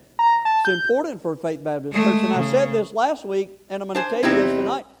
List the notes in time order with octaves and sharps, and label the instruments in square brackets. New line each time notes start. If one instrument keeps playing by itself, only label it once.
[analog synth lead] A#5
A5
G6
[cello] G#3 A3
C#3
[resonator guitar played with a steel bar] D4 C5 G#5
[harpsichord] E2 C3 [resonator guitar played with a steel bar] C4 D#4 E4